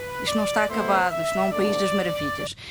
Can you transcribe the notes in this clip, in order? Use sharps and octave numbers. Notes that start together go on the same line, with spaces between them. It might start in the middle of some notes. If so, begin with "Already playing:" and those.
Already playing: B4
D5
B2 A3 E4 C5
E5
C2 B2 A3 D4 D5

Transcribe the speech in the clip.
isto não está acabado, isto não é um país das maravilhas.